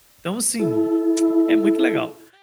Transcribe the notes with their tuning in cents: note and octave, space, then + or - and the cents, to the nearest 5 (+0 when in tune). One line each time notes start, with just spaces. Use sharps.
E4 +0 A4 -25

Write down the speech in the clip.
Então, assim, é muito legal.